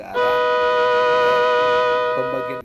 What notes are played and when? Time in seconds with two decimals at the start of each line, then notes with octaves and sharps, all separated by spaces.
0.15 B4 D#5